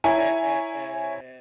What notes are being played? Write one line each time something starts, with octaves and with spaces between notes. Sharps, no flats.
E4 C#5 G#5 A#5